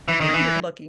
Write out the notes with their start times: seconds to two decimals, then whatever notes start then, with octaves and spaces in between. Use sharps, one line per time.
0.08 E3
0.21 D#3
0.34 E3